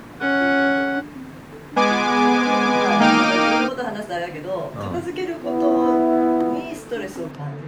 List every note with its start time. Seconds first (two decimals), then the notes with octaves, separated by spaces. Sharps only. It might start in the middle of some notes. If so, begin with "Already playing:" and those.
0.20 C#4 F#5
1.76 G#3 B3 G#5 D6
3.00 A#3 D#4 G5 D6 F6 D#7
5.42 B3 E4